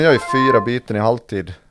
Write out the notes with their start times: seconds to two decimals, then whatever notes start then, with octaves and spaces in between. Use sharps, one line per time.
0.08 A4
0.15 C5
0.21 F5
0.28 F4